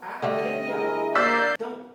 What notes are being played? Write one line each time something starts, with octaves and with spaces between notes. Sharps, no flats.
D3 G3 A3 D#5
E4 G#4 A#4
A#3 D5 E6 G6 B6 C7